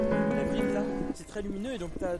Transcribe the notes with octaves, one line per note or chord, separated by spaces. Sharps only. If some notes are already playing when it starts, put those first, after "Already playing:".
Already playing: F#3 G#3 A3 B3 C#5
E3 G#3 C#4
B3
C#4
G#3 B3
F#4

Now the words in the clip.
de la ville là, c'est très lumineux et donc